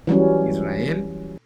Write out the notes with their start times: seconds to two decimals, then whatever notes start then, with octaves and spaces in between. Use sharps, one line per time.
0.07 E3 F#3 G3 C#4